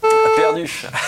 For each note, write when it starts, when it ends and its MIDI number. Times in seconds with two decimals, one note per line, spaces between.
0.04 0.52 69